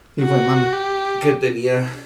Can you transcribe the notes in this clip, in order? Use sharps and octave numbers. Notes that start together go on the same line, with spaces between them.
F#4
G4